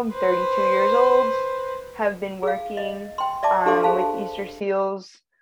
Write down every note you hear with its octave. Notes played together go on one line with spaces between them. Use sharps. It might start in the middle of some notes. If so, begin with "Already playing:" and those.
B4 C5
G#4 F5
D#5
G5 C6
D5 E5 A5 D6
D4 G4 A4 F5 C6 D6
G#4 C5 F5 A5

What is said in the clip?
I'm 32 years old. Have been working um, with Easter Seals